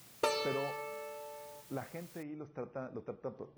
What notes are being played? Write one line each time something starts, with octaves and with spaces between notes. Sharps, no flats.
A4 D5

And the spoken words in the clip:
Pero la gente ahí los trata, lo trata